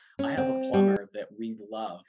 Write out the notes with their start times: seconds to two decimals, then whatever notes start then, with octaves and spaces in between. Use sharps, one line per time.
0.19 C#4
0.37 C4
0.74 G3